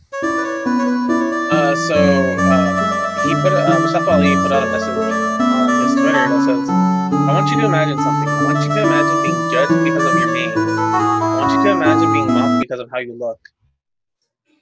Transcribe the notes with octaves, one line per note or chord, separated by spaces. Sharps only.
C#5
E4 D5
B4
C#5
B3 B4
C#5
B4
E4 D5
C#5
D5
E3
F#2 C#5
F#2 D5
E5
D5
G#3 E5
D5
E5
D5
D3
E5
D5
E5
E3 D5
E5
D5
F#2 E5
D5
A3 C#5
E5
A3
C#5
D5
B3 E5
D5
C#3
C#5
A4
C#3 B4
F#3 A4
D3 G#4
D3
D3 A4
D5
D3
E5
E5
E4 D5
E3
B4
E3 C#5
D5
E3
C#5
A2 B4
B4
A4
F#4
A2 G#4
E4
C#4 F#4
A2 G#4
B3 E5